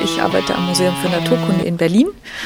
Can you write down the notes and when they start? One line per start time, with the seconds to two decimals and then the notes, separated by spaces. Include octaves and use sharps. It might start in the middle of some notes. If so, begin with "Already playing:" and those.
Already playing: E3
0.31 C#3
1.06 F#3
1.16 E3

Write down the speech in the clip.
Ich arbeite am Museum für Naturkunde in Berlin